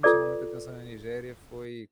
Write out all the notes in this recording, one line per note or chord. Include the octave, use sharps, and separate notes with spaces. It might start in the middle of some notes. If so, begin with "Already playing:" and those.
F4 A4 B4 D5 D6